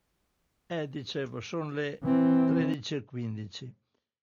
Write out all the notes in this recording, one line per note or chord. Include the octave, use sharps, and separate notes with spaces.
E3 C4